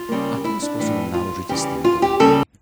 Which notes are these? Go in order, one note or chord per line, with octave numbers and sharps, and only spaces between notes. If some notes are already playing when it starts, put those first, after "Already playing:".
Already playing: F4
C#3 G3 A#3
E4
D4
A2 E3 G3
F4
C#3 E3 G3 G4
F4
G4
C#3 G3 A#3 A4